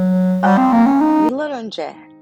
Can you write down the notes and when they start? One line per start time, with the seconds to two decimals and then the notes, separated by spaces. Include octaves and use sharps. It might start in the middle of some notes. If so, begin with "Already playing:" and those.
Already playing: F#3
0.44 G3
0.58 C4
0.72 A#3
0.86 C#4
1.01 D#4